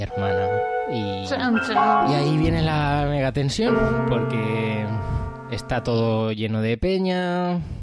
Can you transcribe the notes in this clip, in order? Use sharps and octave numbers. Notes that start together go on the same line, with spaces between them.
A4 B4 F#5
C4
E6 F6 G6 E7
F5 F#5 G#5 C6 C#6
C4 F4
G1
C3 A3 A#3 A#4